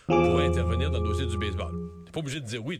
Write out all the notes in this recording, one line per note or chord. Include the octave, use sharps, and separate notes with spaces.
E2 F3 G#4 D6